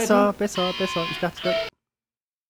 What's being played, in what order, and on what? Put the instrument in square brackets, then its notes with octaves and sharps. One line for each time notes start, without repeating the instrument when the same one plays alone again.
[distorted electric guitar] F#4 C6
[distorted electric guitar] A4 A#4 [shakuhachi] E5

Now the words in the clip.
besser, besser, besser. Ich dachte, es wäre